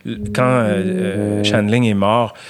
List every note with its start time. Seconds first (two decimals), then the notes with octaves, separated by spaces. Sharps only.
0.14 G#3
0.64 F#3
1.14 G#2